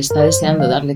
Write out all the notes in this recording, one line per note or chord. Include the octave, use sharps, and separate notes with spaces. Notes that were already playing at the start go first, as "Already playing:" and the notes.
G2 A#4
D5
C5
D3 F3 G#3 D#5
F5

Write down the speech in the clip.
está deseando darle